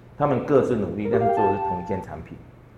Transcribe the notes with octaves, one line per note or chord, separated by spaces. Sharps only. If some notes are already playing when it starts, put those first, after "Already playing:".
A#4
G4
F5
G5
A5